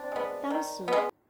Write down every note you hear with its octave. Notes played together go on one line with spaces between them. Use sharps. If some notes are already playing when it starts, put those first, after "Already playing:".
Already playing: C4 D4
G#3 B3
D#3
G#3 B3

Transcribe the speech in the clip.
当时